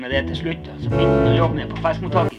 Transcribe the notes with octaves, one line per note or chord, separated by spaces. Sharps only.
E2 E3
D2 D3
A#2
C#2 C#3 E3 A3 C#4 F4
A#1 A#2
A1 A2
A#2 D3 G3